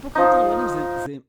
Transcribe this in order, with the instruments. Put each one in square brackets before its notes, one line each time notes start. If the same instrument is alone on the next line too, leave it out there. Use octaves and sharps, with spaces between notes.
[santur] F3 D#4